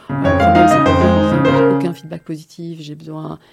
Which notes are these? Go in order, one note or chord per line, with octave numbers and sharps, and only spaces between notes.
C#3
F2 C#5
G#3 F5
D#4 F5
C#3 D#5
F2 C5
G#3
D#4
C#3
C#3 C5
A#4